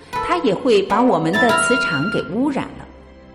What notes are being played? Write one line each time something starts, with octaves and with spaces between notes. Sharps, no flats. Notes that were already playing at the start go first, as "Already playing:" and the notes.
A4 B4
G3 B3
E2 E4 A#5 A6
E4 A#5 F6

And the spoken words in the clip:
他也会把我们的磁场给污染了。